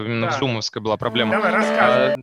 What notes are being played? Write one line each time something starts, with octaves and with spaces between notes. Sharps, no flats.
A3
D5 E5